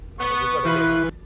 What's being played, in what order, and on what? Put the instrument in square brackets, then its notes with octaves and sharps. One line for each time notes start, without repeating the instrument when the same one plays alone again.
[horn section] B3 [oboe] C#6
[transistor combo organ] E3 [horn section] F3 B4